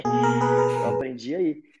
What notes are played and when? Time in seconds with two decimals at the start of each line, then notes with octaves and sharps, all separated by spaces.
0.04 B2 A#3 G#4
0.23 A#4
0.41 G#4 B4
0.58 A#4
0.77 A#4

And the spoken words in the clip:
eu aprendi aí.